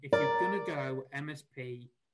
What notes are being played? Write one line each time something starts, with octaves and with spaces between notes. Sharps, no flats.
A#4 D5 A#5